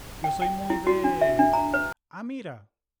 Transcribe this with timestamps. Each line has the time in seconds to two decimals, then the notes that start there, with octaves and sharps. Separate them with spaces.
0.24 G5
0.42 G5
0.70 E4
0.87 F#4
1.04 D4
1.21 E5
1.39 D4
1.53 A#5
1.74 B4